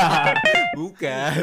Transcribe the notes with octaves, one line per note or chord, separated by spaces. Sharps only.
G#5
C#5
A5
D#5
F5